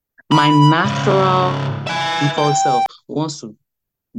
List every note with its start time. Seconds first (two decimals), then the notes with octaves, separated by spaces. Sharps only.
0.32 B5
0.85 G#2 C#3
1.87 E5 G#5
2.38 G5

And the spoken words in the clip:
My natural default self wants to